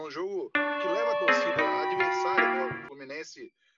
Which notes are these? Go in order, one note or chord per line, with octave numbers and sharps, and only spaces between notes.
D4 D5 A5 C#6
B3 C4 G#4
D#4 F#4 G5 B5
F4
A#3 E4 F4